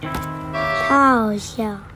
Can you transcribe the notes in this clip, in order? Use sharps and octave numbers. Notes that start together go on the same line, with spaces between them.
D#3 C4 E4
A#3 G4 C#5 E5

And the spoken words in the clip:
他好笑。